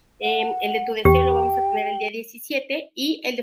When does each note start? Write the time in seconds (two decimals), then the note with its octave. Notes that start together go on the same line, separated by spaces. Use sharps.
0.23 F#5
1.05 E2 G4 G5